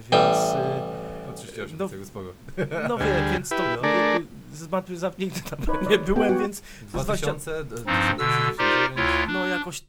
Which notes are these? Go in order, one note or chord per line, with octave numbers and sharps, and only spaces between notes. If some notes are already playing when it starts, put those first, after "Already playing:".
A1 E3 G3 G5
D2 G3 G#4
E4 G4 B4
A3 D4 G#4 A#4 D5
D#4 B4 C#5
C#5 D5
B3 G4 G5
F#4 F#5 G#5
G2 F3 C4 D#4
B2 D3 E6
D#4 F4 G4 A#4 C5 D5
D2 E4 F4 C#5
D4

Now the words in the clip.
więc yy, O, 38, no- no, tego spoko. no wie, więc to No. jakby z matmy za- nigdy tam nie byłem, więc 2000, d- 1999. no jakoś